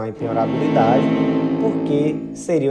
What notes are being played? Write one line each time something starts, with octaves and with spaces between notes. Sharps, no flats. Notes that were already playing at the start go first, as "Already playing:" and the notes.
A1 D#3 A3 C4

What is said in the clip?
à impenhorabilidade, porque seria